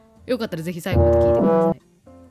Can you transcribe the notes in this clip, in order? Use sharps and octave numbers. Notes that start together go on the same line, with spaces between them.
E2 A#2
E3 F#3